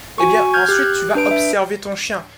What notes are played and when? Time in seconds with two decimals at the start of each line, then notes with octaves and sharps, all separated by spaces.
0.18 F#4 G#5 C#6
0.54 F6 G6 G#6
0.69 G4 F#6
1.15 D4 B4 D7
1.31 E5